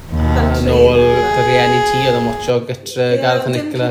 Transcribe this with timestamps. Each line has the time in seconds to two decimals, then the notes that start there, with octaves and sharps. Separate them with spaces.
0.11 D#2
0.99 G#4